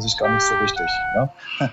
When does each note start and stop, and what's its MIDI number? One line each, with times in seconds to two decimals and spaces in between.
0.23 0.70 67
0.77 1.21 78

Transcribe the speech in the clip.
Sicht gar nicht so wichtig. Ja?